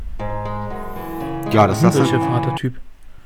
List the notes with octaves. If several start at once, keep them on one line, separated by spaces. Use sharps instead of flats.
G#2
G#3
F#2
E3
C#3
G#3
A2
E3
C#3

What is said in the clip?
Ja, das ist das Unsicher Vatertyp.